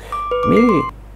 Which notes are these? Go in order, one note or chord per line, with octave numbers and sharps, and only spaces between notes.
D6
B4
D6
C7
C6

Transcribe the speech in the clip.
Mais